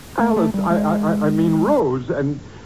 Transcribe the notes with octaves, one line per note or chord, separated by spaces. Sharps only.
A3
A3
G3
G#3